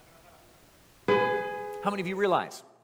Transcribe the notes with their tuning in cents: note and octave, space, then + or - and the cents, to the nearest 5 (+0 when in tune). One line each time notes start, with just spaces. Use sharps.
G#4 +0 B4 +35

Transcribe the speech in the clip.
How many of you realize